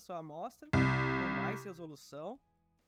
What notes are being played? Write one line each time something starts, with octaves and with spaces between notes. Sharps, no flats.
C2